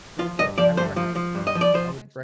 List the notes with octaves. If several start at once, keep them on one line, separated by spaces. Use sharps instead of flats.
F3 F4
G2 D#5
F3 D5
G2 C5
F3
F3
G2
D#5
F3
D5
F3 C5